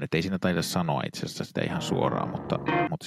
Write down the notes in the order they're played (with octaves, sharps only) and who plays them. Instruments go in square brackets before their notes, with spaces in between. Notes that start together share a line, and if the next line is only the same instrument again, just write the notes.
[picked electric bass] A#2 D#3
D1 A#1 F#2
F#1 C#2
[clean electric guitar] D#3 F4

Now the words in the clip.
nyt ei siinä taida sanoa itse asiassa sitä ihan suoraan, mutta, mutta